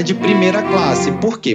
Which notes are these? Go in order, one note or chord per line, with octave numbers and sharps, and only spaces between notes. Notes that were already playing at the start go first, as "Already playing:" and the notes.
Already playing: B2 F#3 A#3
E4 F#4
F2 C#3 F#3 B3 F4 G4